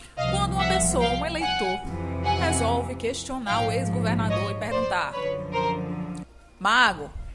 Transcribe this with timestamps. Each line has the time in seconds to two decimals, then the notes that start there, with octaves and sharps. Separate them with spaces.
0.17 C2 A#2 F3 D#5 F5
0.59 E5 F#5
1.00 F5 G5
1.41 F#5 G#5
1.82 F2 C3 E3
2.24 F#5 G#5
3.47 A#1 G#2 F3 F5 G5
4.30 C#5 D#5
4.71 C5 D5
5.12 F#2 D3 F3 B4 C#5
5.53 A#4 C5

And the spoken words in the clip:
Quando uma pessoa, um eleitor, resolve questionar o ex-governador e perguntar: Mago,